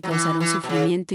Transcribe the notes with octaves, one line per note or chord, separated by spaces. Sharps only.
F#3
E3
E3
B2
C#3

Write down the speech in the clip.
causaron sufrimiento